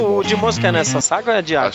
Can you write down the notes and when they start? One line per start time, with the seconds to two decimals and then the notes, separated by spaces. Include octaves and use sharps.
0.25 F#2 G#4
0.43 E2
0.56 A#2
0.73 G#3
0.86 C3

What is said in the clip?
O de mosca é nessa saga ou é de Hades?